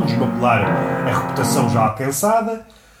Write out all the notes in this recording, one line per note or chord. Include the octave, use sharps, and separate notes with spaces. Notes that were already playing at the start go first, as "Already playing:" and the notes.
Already playing: A#1 A#2 F#3
F#1 F2 C3 F3
C#3 F#3 A#3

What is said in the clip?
nos macular a reputação já alcançada.